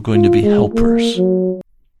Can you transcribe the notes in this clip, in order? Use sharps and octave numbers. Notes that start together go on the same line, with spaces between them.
F4
G#3
A#3
F#3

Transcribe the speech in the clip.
going to be helpers.